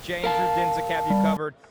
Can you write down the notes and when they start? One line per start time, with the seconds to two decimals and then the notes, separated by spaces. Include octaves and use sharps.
0.24 A#4 F5 A5
1.10 G3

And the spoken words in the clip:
Jay and Drew Dinsick have you covered